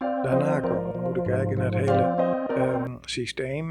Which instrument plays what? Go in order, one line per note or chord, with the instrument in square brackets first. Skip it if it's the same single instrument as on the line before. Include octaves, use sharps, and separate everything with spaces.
[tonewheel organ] C4 [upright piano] D5 F5
[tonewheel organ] F3 [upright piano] C5 D#5
[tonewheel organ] F3 [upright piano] A#4 D5
[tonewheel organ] F3
G#2
F3
[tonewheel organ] C4 [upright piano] D5 F5
[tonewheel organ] C4 [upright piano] C5 D#5
[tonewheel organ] C4 [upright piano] A#4 D5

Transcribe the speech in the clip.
daarna komen. We moeten kijken naar het hele um, systeem.